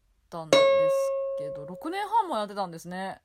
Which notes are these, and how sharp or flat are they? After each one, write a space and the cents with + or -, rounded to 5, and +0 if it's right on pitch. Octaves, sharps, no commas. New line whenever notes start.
C#5 -30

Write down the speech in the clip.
たんですけど、6年半もやってたんですね。